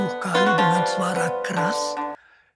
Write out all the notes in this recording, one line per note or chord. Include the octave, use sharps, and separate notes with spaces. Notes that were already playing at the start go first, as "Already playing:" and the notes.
Already playing: D3 B3
B3 F4
F#4
F3 F4
G3
B3
D3
D3